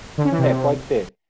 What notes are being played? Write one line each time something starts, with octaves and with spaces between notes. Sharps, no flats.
D3
C#4
E3
C3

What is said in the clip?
É, pode ser.